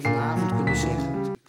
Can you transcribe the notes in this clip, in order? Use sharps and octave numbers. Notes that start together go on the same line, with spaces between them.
A#2 C7
A#3
F#3
A#2
D2 B6
E3
C#3
G3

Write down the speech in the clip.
van de avond kunnen zeggen, want ik